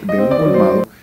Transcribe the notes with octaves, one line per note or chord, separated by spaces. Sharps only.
D#5
C4
D5
D#3
F#3
C5